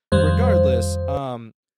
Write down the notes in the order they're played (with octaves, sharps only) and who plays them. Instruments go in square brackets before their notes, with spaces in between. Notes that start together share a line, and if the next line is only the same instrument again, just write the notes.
[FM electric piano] F2 D#3 G3 C5